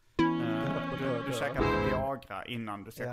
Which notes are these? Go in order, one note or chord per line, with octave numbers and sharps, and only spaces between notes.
E3 B3 C#4 E4
A1 D#2 G#2 D3 E3 G#3 E4 C5